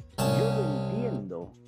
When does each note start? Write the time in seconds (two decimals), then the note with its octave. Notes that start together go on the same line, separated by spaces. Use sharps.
0.18 C2 C#4 A5 D#6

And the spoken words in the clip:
yo lo entiendo.